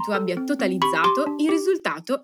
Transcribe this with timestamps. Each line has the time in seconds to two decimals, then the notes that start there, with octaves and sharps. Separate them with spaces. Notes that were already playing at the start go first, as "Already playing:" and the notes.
Already playing: A#5 C6
0.15 A4
0.37 C4
0.59 C4
0.82 G4 B5 C#6
1.04 G4 C6 D6
1.26 D4
1.49 G4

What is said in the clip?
tu abbia totalizzato, il risultato